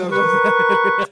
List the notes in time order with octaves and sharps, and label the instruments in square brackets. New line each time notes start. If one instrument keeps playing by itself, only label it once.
[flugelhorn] A#4 [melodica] B4 C#6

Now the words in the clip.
der er,